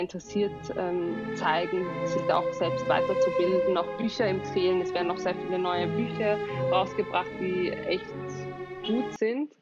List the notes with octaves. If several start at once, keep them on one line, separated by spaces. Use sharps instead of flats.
E2 C3 D#3 G#4
C3 E3 A3 C4 A4
C#3 E3 C4 E4 C5
E2 C3 E3 A3 C4 C5
G#2 E3 G#3 D#4
G#4
F#2 C#3 G#3 D#4 G#4
F#4
D#3 F#3 A3
G#4
G#2 E3 A3
G#4
E2 C3 F#3 C5
A4
E2 C#3 G#3 D#4
F#2 C#3 F#3 A3 C#4 F#4
D#3 A3 G#4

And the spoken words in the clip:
interessiert ähm, zeigen, sich da auch selbst weiterzubilden, auch Bücher empfehlen. Es werden noch sehr viele neue Bücher rausgebracht, die echt gut sind